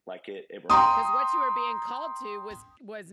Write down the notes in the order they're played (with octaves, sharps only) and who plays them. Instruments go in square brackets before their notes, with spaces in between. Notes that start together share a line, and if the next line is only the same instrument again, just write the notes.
[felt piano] G5 A#5 C6 D#6